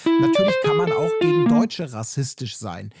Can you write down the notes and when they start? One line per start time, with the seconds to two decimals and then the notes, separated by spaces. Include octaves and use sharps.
0.06 E4
0.35 D5
0.48 C5
0.64 G#4
0.87 A4
1.21 F4
1.46 A#3